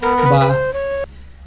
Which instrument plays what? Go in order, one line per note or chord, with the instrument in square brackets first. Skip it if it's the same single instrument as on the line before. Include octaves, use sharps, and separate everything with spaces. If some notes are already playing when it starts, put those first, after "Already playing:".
[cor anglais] B3 [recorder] A#4
[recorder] A#4
B4
B4
C5
C#5